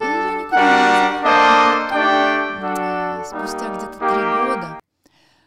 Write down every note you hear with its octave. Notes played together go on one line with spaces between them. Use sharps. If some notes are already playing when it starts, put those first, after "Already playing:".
Already playing: G3 D4 A4
G3 D4 F#4 A#4 F#5
A#3 D4 A4 C5 D#5
A3 D4 G4 D5 G5
D4 F#4 A4
G3 A#3 D#4
A#3 D#4 G4